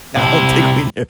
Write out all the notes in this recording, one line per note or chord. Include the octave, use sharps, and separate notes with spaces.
C3 E4